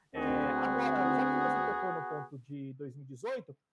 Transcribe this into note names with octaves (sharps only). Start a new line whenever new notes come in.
D2 B3 C4 F#4 G#4